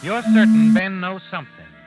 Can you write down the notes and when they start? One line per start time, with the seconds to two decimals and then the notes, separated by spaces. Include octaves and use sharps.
0.25 A3